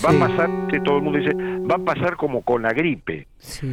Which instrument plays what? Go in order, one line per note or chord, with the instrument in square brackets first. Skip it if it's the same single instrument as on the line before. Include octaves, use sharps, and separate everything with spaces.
[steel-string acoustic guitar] F#3 F#4 G4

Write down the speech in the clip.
Va a pasar, que todo el mundo dice, va a pasar como con la gripe.